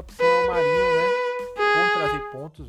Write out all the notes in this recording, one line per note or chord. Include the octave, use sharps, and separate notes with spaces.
B4
B4
G#4